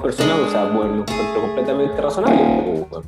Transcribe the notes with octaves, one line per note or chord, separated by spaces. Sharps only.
G#3 D4
A3 G#4
D#1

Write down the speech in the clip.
persona, o sea, bueno, lo encuentro completamente razonable. weón.